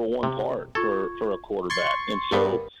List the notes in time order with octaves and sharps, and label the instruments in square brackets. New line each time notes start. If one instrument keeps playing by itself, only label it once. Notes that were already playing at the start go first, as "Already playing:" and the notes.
[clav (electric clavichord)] C3
[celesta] F4 C#6 G#6 [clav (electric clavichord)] A4
[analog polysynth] C6 C#6 [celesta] G#6 A6 C#7
[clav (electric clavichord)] G2 G3 B3 [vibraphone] A#4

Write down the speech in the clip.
one part for, for a quarterback. And so,